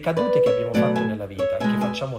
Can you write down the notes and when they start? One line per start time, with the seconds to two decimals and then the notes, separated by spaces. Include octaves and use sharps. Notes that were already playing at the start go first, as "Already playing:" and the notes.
0.17 B4 D5
0.46 C#5 E5
0.74 B2 F#3 A3 D5 F#5
0.95 E5 G#5
1.38 C#5 E5
1.60 B2 G#3 E5 G#5
1.81 E5 G#5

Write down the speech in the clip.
cadute che abbiamo fatto nella vita e che facciamo